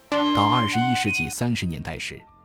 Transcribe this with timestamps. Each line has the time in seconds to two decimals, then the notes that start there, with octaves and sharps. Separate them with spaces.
0.12 D4 C6
0.73 F#5
1.07 D#7